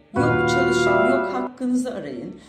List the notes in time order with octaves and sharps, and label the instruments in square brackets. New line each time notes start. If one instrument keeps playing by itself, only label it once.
[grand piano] D#1 [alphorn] F4 [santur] F#4 B4 C#5 [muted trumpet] F5
[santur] G3 E5